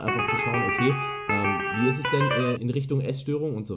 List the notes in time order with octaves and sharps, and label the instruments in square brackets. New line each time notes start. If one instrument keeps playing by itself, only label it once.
[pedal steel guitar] F#4
G#4
A4
G#4
G4
G4
F#4
G#4
A4
G4
G4
A4
B4
C5
D5
D#5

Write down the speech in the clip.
einfach zu schauen, okay, ähm, wie ist es denn äh, in Richtung Essstörung und so